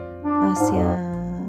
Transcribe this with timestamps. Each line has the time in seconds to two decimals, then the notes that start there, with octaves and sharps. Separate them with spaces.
0.24 D4
0.58 G#2
0.74 F2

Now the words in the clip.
hacia